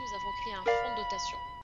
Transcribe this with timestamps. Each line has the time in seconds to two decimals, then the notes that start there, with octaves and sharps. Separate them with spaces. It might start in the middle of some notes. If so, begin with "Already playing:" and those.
Already playing: B5
0.66 A#4 D5 F5 B5